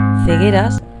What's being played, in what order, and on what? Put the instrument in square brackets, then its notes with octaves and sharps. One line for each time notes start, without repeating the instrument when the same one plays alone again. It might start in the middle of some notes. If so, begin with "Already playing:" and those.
Already playing: [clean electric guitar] G#2 [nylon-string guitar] C4
[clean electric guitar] G#2